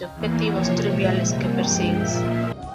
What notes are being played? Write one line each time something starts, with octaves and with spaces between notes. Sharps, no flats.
E2 E3 A#3
C3 F3 A#3 C#5
A#2 F3 G#3 E5
C3 G3 A#3
G2 F3 G#3 G5
A#2 F3 A#3 E5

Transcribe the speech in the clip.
y objetivos triviales que persigues.